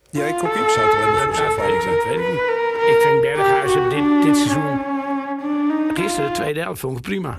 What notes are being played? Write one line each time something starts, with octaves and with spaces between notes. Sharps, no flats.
F4
A4
A4
A#4
B4
A#4
A#4
G4
F#4
D4
C#4
D4
D#4
F4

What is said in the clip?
jij, Kokkie? Ook zou het alleen maar Dat, voor zijn dat weet ervaring ik zijn. niet, weet ik niet. Ik vind Berghuis heb dit, dit seizoen... Gisteren, de tweede helft, vond ik prima.